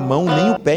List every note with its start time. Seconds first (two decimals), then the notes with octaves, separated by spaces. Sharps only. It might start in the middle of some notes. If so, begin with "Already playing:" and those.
Already playing: F#3
0.27 F#3 B3 F4